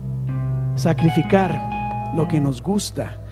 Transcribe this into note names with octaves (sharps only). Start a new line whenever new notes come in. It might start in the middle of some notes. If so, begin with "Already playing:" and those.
Already playing: C2
C3
A#2
G#5
F#5
G#3
G#5
A#2 G#5
F3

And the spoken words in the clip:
Sacrificar lo que nos gusta,